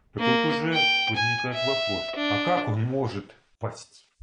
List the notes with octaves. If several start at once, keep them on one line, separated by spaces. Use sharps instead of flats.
A#3
G5
G#5
E5
D4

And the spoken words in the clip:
То тут уже возникает вопрос, а как он может пасти?